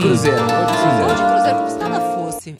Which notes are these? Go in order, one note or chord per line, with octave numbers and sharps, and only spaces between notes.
A#2
A4
G3 A#3 D4
A4
A2 E4 F4
G3 A#3 D4 F4
A2
F3 A#3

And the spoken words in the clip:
cruzeiro, vou de Sim. cruzeiro. Voo de cruzeiro, como se nada fosse.